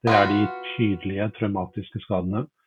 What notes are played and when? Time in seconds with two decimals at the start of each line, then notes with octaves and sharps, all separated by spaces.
0.07 B3 F4 F#4